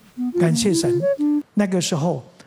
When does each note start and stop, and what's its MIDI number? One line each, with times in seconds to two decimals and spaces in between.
0.17 0.29 59
0.34 0.46 65
0.49 0.70 58
0.70 0.80 64
0.83 1.00 65
1.01 1.12 73
1.18 1.38 62